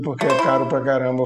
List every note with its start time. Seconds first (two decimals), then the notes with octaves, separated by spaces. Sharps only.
0.21 A3
0.30 C5
0.39 E4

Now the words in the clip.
porque é caro pra caramba